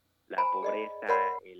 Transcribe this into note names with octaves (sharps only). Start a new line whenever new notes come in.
C5 G#5 A#5 B5
G#4 D5 D#5
A#4 C#5 D5 F#5 B5 C6